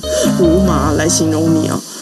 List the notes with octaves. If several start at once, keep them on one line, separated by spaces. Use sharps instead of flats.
D2 D#5
D5
D3 G#3 C4
D2 D#5
D3 G#3 C4
G#2
D#3 G3 C4
G#2
D#3 G3 C4